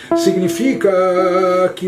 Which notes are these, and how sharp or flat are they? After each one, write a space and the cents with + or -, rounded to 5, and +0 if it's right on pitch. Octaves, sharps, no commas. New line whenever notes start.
E4 +30
E4 +40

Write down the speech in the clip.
significa que